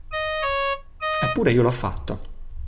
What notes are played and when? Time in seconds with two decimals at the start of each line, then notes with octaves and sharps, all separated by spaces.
0.12 D#5
0.42 C#5
1.01 D#5